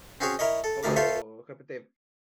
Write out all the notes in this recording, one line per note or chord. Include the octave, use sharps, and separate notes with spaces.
C4 C#4 F#4 G#4 C#5
E4 A#4 C#5 D#5
A4
A1 D2 A2 A3 A#4 D6
F4 A4 C5 C#5 E5